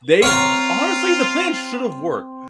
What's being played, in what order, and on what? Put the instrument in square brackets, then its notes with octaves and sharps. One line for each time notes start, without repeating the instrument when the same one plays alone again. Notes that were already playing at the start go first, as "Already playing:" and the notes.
[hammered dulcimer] C4 [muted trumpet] F4 [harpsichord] C#5 F5 A#5